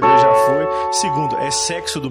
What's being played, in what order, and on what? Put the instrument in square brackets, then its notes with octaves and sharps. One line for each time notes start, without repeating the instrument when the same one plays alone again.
[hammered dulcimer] F#4 A4 C#5